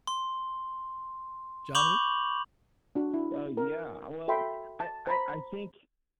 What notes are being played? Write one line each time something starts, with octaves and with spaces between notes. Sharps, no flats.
C6
B5 C#6 D6 G6 F7 F#7
D4 F#4
E4
A#4
F#4 A4 E5 G5 B5 C6
A5
C5 A#5 B5